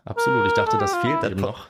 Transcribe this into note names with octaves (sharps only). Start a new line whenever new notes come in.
A#4
A4
G4
F4
E4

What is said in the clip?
absolut. Ich dachte, das fehlt Das, eben noch.